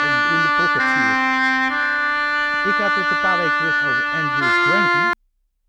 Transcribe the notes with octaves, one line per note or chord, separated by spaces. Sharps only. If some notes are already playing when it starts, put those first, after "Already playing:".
Already playing: D4
C4
D4
F4